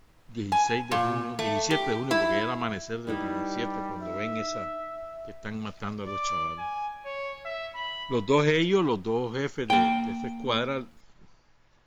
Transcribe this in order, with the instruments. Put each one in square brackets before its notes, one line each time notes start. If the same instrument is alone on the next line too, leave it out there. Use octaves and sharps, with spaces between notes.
[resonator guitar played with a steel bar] G#5
A#2
A3
G4
E4
[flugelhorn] G3 [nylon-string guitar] D#4 E4 B4
[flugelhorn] E5
[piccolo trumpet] D5
G#5
C#5
E5
B5
[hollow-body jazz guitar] A#3 G5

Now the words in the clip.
16 de junio, 17 de junio, porque era el amanecer del 17 cuando ven esa que están matando a los chavales. Los dos ellos, los dos jefes de, de esta escuadra,